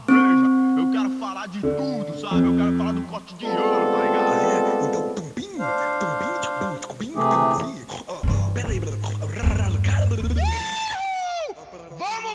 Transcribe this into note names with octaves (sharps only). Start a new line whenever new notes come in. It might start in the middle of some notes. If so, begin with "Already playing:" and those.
C4
D3
F2
G3 G#3 B3 C4 F4 A4
D4 C5 F5
C3 E3 A3 G4 G#4
G2 E3
G#2
E2 G2
D#2